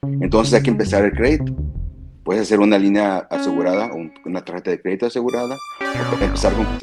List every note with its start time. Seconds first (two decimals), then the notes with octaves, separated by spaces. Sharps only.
0.03 C#3
0.27 D#1
0.44 C#3
0.71 G#3
0.87 F#2
1.13 C#2
1.26 G#1
1.40 C3
1.58 D2
1.75 E1
3.35 C#4
3.74 C#7
5.29 D6
5.81 C#4 G4 D5
5.95 B2
6.21 G1
6.44 A2 B3 B4